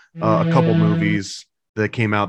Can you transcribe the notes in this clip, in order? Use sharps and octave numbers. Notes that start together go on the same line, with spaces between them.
E3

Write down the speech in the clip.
uh, a couple movies that came out.